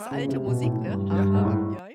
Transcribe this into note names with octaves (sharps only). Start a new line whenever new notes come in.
C#3
C3
B2
A2
G2
G2
G#2
A2